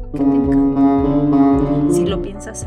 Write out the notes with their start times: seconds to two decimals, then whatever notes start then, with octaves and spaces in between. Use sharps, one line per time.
0.13 D3
0.19 C#3
0.48 C#3
0.76 C#3
1.03 D3
1.32 C#3
1.60 D3
1.88 F3